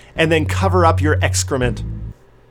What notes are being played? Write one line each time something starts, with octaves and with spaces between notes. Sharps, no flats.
F#2
A1